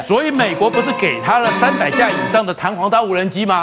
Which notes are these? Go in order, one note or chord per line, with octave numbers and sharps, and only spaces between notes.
A4
E3 E4
A#3 G#4 C5
F#3 G#3 D4
C4 D4 A4
F3 F#3 D#4